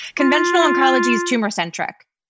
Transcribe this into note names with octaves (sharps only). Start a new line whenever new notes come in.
F4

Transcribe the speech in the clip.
Conventional oncology is tumor centric.